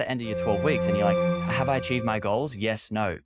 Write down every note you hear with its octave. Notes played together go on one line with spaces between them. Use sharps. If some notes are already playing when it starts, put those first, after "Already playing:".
F2 F3 C5 D6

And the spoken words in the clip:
the end of your 12 weeks and you're like, have I achieved my goals? Yes, no.